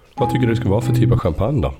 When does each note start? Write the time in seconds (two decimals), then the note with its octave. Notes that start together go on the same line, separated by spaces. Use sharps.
0.17 E2 B2 G#3 C4 G#5
0.82 E2 B2 G#3 C4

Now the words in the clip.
Vad tycker du det ska vara för typ av champagne då?